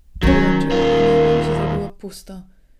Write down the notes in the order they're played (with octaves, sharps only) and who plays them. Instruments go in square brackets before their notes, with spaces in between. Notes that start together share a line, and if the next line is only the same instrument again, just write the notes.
[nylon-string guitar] D#3 C#4 [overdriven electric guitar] F#3
[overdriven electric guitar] D#2 F4 [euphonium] A#4